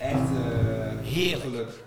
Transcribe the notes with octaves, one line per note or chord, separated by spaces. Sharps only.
A1 C3